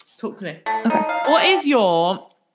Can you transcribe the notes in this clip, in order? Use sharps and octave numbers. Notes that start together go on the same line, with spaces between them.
A3
D#4
F5
A3
G4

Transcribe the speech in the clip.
Talk to me. Okay. What is your